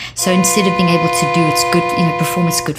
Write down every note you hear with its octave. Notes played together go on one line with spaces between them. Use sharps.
F4 B4